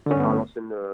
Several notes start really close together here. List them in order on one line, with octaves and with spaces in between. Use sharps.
D3 C#4 G2 B3 A3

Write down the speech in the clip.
par l'ancienne